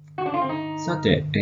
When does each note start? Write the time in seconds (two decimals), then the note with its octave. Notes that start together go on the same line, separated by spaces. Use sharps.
0.18 F#4
0.26 D4
0.34 F4
0.41 C4
0.49 D#4